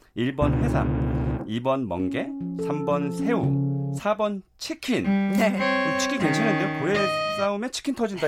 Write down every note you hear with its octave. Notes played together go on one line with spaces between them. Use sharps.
C#2 B2 D3
C#4
F3
A4
F3
C#4
C#3
G3
C4 C#5
D#3 C#4
D#5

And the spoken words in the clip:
1번 해삼, 2번 멍게, 3번 새우, 4번 치킨. 네. 어, 이 치킨 괜찮은데요? 고래 싸움에 치킨 터진다.